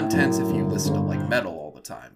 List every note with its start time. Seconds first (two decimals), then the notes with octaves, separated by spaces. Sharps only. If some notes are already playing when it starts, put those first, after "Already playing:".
Already playing: A2 E4
0.13 F#2
0.49 G1
0.85 G1
1.11 C3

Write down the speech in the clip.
intense if you listen to like metal all the time,